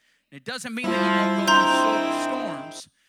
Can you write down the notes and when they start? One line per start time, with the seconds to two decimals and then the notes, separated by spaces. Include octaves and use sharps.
0.84 F3 G3 E4 F4
1.48 G#2 D#3 C4 D4 E5 A#5 C6 G6